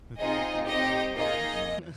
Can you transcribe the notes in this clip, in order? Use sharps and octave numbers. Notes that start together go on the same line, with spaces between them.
C4 D#4 F4 G#4 D#5
C4 D#4 G4 D#5
A#3 D#4 F4 G#4 D#5